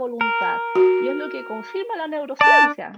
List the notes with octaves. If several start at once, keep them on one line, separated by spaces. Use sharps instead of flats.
A#4
F#4
D4 D5 A5